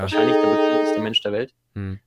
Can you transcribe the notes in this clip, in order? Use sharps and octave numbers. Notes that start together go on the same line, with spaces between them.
D#4 G#4 A4 G5